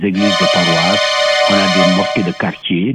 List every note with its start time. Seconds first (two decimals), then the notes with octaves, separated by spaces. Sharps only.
0.12 D5 D#5 F#5 C6